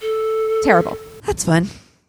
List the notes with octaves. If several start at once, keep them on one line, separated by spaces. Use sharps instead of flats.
A4